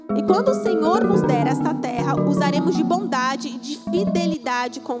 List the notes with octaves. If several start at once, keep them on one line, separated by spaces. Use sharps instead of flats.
G#3 G#4
G3 G4
G#3 G#4
A3 A4
A3 A4
A#3 A#4
F#3 F#4
D#3 D#4
D3 D4
C4
B3
D3 D4
F#3 F#4
F3 F4
C4
A#3
G#3
F#3
G3
F#3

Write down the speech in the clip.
E quando o Senhor nos der esta terra, usaremos de bondade e de fidelidade com